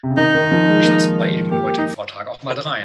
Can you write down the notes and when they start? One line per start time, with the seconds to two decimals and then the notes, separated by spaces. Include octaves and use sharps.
0.03 C3
0.10 C#3
0.17 D#3 D#4
0.35 D#3
0.52 F3
0.68 G#3
0.85 A#3
1.51 A#3 G4
1.78 D#4